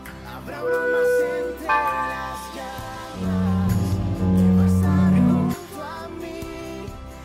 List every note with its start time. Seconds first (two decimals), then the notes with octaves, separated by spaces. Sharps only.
0.62 B4
1.69 A5 C6 D6 G6 A6 D#7
3.14 F#2
3.65 A1 G2
4.17 F#2
4.79 D3 F#3
5.15 B3